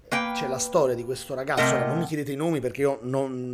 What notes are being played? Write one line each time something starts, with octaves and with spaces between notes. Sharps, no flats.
A#3 B4 G5
C3 A3 A#4 D#5 F#5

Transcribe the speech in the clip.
c'è la storia di questo ragazzo, ora non mi chiedete i nomi perché io non,